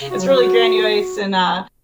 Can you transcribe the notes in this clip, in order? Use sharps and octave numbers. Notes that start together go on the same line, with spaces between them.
C#3
F#4
F#3
F#4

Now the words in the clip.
It's really grandiose and uh,